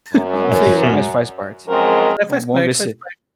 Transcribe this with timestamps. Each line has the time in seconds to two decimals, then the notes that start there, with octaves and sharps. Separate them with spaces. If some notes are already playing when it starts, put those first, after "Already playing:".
0.14 F#2
1.68 F#2 F3 G#3 C4 A#4